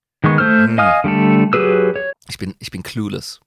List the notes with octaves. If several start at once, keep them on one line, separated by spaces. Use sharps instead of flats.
D#3 G#3 B3 C#6
A3 C5 E6 F6
D#5 F5 G#5 D#6 F6
D3 G3 A3 A4
F#3 G4 G#4 B4 E6
C#5